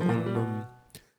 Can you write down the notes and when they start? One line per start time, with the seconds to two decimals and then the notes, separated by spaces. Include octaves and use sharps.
0.01 F3
0.09 A#2
0.18 E3
0.26 G3
0.35 B2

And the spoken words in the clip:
und ähm,